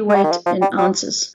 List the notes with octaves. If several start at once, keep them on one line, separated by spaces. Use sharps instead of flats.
G#3
G3
D#3
F3
F3
G3
G3